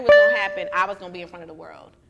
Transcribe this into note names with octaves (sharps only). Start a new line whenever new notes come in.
D5 A6